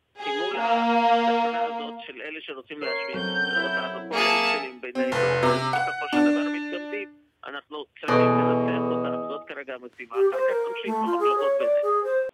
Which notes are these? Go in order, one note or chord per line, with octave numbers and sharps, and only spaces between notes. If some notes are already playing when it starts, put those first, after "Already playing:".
G#4
A#3
A#4 C#5 C7
F#3 C4 A4 G6
E4
A#3 G#4 E5 A5 C#7
C4
F1
C3
F#5
D4
E2 B2 A4 B4 D#5 E5 G#5
G4
C5
A#4
A3
F4
G#4
C#5
D5
G#4
C5